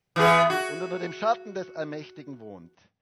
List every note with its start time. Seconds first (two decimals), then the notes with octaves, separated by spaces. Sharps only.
0.16 E3 B3 G#4
0.50 F#4